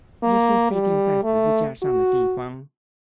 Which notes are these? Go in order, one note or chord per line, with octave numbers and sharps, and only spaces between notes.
A#3
G3
A3
F#4